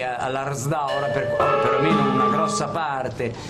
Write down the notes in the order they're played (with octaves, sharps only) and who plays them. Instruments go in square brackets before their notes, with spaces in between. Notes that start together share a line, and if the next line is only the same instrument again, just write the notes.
[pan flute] D5
[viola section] G#4 A4 [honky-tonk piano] C#5 D#6 E6
[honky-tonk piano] G#3 [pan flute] D6